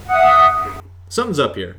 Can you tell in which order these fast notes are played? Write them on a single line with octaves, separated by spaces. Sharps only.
F#5 D#6 E5